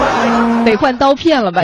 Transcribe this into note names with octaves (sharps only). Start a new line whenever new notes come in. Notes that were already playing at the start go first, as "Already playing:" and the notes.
A#3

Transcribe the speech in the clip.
得换刀片了吧？